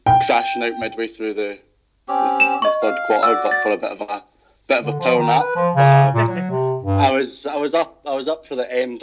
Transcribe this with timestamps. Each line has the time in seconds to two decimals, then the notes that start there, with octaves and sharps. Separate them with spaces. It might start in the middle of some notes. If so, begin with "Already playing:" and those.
0.06 G5
2.08 C4 C#4 G4
2.40 E7
2.62 D#5 C#6
2.82 F5
3.23 F#4 D5 E6
3.51 A6
4.83 D3
5.00 F3
5.17 D#3
5.40 B4
5.56 F3
5.76 C#3
6.14 A#2
6.28 F#3
6.51 C3
6.83 G2